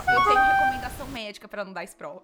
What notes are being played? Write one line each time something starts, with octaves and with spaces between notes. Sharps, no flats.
F#5
C#6
G#4
G5